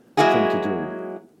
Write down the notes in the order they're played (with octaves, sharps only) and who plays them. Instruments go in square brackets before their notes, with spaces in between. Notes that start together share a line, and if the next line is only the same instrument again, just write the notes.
[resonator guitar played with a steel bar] F#3 G#3 A#3 E4 F#4 G#4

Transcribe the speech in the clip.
thing to do